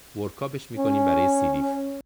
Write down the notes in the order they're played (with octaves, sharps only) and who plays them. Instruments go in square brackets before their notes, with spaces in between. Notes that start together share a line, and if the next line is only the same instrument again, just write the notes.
[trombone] C#4